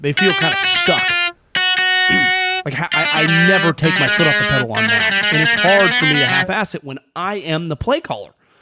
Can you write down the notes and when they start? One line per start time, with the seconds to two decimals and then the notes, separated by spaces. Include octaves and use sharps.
0.19 F#4
0.30 G4
0.42 F#4
0.53 G4
0.64 F#4
0.76 F4
0.87 F#4
0.99 F#4
1.10 F4
1.57 F#4
1.78 F#4
2.94 F4
3.05 D4
3.16 A3
3.28 G3
3.85 F#3
3.96 G3
4.08 G#3
4.19 G#3
4.77 A3
4.88 A#3
5.00 A3
5.11 G3
5.23 G#3
5.34 A3
5.45 A#3
5.57 G#3
5.68 A3
5.79 A#3
5.91 B3
6.02 C4
6.14 B3
6.29 F#3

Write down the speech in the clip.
They feel kind of stuck. like I, I never take my foot off the pedal on that, and it's hard for me to half-ass it when I am the play caller.